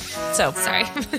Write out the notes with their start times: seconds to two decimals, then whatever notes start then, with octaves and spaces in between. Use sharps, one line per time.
0.13 E3 D#5
0.55 F#3 E5